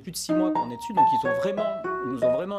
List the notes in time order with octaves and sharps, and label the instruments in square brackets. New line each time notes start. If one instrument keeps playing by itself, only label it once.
[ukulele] D#4
A#5
A5
C#5
E5
F#4
D#5